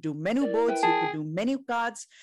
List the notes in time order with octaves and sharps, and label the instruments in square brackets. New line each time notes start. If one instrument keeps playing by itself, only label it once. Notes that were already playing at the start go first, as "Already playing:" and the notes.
[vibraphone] E4 A#4 [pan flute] D5
[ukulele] B4 E5 [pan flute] G5
[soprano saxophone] G#4 [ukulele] A5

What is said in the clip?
do menu boards, you could do menu cards,